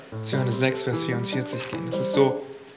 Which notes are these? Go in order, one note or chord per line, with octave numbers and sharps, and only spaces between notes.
A2
G3 G4
C4
A4
E3
G3
D4
C5
E3
G3 C5
D4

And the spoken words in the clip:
zu Johannes 6, Vers 44 gehen. Das ist so